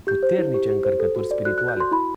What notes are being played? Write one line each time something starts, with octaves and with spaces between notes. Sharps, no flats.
G4 G6
C5
E4
G4
G4
C5
A4
F#4
D5
F#4 F#6
F#4 F#6
G6
F#4 C6
E4 B5